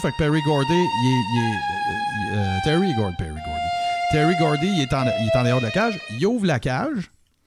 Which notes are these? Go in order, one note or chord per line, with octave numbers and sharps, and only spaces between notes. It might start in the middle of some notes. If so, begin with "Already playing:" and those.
Already playing: A#5
A#5
A#5
G#5
G5
F5
E5
D#5